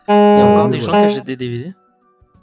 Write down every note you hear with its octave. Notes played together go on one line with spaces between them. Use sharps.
G#3
G#3